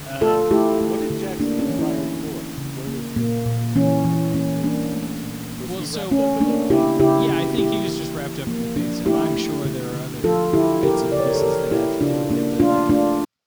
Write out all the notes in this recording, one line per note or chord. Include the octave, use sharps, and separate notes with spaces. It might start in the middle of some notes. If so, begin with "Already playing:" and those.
Already playing: D3
A3 F4 A4
A3 E4 G4
A3
D3
A3 A#3 D4
C#4
E3
C#4 E4
D3
D3
C#3
A#3
A#2 A#3
A#2
E3 C#4
E3
A#3 C#4
G3 A#3 D4
A3
A#2
A#3
E3
A3 C#4
A3 A#3 D4
C#3 E4 G4
C#3 E4 G4
D3
A#3 E4 G4
E3
E3
F3 A#3
F3 A#3 D4
A3 E4 G4
A3
D3
D3
F3 F4 A4
D3 E4 G4
A#3 G4 A#4
C#3 D5
C#5
A#4
A4 C#5
E3 G4 A#4
A#3 E4 G4
C#3 D4 F4
A#3 D4
A3 D4 F4
A3 D4 F4